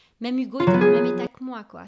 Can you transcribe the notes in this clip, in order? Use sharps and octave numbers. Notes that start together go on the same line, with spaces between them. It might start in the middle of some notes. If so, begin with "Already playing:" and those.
F4
F#3
B3
G#4